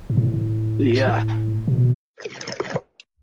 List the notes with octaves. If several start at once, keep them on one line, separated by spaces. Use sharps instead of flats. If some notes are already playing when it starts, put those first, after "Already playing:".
G#2
A2
B2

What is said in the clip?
Yeah.